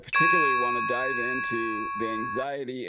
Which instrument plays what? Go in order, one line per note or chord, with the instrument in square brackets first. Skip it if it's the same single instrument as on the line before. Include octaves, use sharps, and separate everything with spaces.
[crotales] C#6 G#6 D7 E7